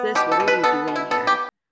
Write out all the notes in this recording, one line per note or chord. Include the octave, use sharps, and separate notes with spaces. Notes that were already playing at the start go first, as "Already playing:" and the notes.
Already playing: B3
B2 G4
A4
B2
B4
B3 A4
B2
E4
B3 A4
G4